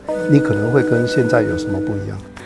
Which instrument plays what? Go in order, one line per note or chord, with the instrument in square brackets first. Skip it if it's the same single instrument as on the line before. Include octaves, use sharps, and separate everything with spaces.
[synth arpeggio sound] D#4 [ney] B4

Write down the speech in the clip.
你可能会跟现在有什么不一样？